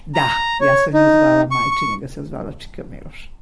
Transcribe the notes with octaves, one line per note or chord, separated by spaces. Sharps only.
A#5
C#5
D#4
C#6
C#6